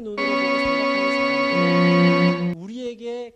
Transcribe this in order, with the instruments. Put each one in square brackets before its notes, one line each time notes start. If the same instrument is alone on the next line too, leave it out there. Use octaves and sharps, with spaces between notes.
[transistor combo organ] B3 C#4 C#5
[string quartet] F3